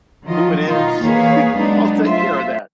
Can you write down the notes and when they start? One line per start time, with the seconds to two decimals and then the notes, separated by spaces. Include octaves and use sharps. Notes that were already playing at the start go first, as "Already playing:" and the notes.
0.24 D#3 F3 F#3 F4 D#5
0.64 B2 D#3 D#4 F4
1.00 E2 A#3 G#4 B4 C#5 F5
1.55 F#3 G#3 B3 D4 D#4
2.02 A3 F4 C5 E5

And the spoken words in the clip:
who it is. I'll take care of that.